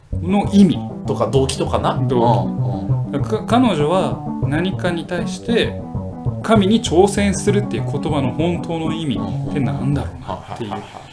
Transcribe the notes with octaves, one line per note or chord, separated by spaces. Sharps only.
F#2
E3 B3
F#2
E3 B3
A2
E3 G3
A2
E3 G3
E2
D3 G3
E2
D3 G3
B2
F#3 B3 D4
B2
F#3 B3 D4
B2
G3 D4
B2
G3 D4
A2
E3 G3
A2
E3 G3
D3
D4
A3
D3
A3 D4
A2
E3 G3 D4
A2
E3 G3 D4
G2
F#3 A3
G2
F#3 A3
F#2
E3 B3
F#2
E3 B3
A2
E3 B3
A2
E3 B3
E2
D3 G3
E2
D3 G3
B2
G3 C#4
B2
G3 C#4
F#2
E3 B3 D4
F#2
E3 B3 D4
G2
E3 A3 C#4
G2
E3 A3 C#4
C#3
G3 C#4
C#3
G3 C#4
E2